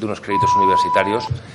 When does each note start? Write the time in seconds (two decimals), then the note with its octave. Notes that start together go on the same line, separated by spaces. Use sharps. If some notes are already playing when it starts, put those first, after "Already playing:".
0.30 B5
0.99 A5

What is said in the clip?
de unos, créditos universitarios